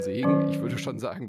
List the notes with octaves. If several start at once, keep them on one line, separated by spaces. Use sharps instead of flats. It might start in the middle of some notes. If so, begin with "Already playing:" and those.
Already playing: B4
D#3 F#3 C#4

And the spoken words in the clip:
Segen. Ich würde schon sagen,